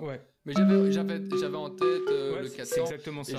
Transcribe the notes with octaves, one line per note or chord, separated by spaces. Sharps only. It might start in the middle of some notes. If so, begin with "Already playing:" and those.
G3
G4
F#4
F#4
G#4
B4